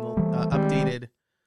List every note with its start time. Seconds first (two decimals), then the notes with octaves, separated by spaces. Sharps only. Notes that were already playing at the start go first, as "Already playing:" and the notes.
Already playing: A3
0.17 E3 G3 A#3
0.52 D#3 G3 G#3 C4